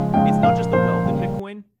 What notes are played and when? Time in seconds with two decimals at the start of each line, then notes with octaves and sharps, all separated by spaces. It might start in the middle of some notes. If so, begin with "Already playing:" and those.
Already playing: C#3 F3 G#3
0.14 C#3 F3 G#3 G5
0.43 A#2 F3 A#3 F5
0.73 A#2 F3 A#3 C5
1.03 C#3 G3 A#3